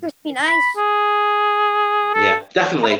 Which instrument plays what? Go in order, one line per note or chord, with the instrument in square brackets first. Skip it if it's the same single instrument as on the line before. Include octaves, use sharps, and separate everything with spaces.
[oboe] B5
G#4
A4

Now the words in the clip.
just be nice. Yeah, definitely.